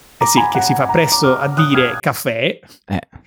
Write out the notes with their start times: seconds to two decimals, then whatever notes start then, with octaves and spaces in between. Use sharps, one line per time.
0.21 A#5 D6
0.37 G#5 B5
0.55 F#5 A#5
0.89 F#5 A#5
1.12 A#5 D6
1.23 D6 F6
1.57 D#6 F#6
1.74 F6 G#6